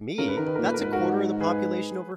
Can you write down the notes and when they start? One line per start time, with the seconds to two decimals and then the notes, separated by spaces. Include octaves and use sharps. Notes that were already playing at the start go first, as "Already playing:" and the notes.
0.18 C#3 A#4
0.28 B4
0.37 D#3 A#4
0.46 B4
0.55 A#2 A#4
0.65 B4
0.74 A#4
0.79 G#2 B4
0.93 F#4 A#4
1.41 G#4 B4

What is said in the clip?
me, that's a quarter of the population over